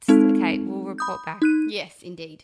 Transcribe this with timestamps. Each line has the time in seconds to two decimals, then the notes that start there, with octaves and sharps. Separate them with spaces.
0.08 G#3 C4 D#4 A4
0.98 B5 D#6 G6
1.42 D#4 F#6 D#7